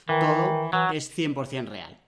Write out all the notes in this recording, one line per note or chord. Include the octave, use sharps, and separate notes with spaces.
D#3 E3
E3 F#3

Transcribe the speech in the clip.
todo es 100% real.